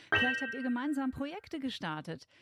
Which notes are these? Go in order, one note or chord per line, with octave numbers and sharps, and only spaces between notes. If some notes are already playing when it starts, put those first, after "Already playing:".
G6 A#6 E7 F#7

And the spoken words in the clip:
Vielleicht habt ihr gemeinsam Projekte gestartet,